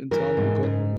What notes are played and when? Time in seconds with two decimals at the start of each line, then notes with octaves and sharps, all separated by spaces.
0.11 E3 A#4
0.37 G#2
0.63 G#2